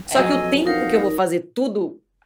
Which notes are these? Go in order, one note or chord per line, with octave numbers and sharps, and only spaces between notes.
F2 B2 F#3 G#4 C#5 D#5 G#5 E6
D#4 A#4 F5 F#5 G6